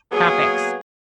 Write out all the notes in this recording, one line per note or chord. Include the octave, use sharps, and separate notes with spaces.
F#3 A#3 B3 G#4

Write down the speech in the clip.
topics.